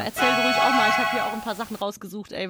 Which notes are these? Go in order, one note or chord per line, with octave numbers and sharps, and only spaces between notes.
E5 F#5 G#5 C#6